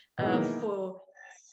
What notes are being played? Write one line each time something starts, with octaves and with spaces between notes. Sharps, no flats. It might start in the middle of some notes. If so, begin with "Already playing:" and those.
B2 D#3 E3 G#3 A#3